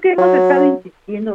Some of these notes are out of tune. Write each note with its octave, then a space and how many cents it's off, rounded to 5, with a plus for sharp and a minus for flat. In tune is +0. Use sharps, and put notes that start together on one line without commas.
F#3 -10